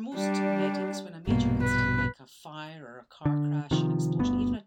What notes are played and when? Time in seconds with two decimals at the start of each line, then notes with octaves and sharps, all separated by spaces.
0.15 G3 D4
1.27 A#1 G2 B2 A#3
1.63 B4
3.26 D3
3.71 C3 D#3 F3
4.19 G1 D2 B3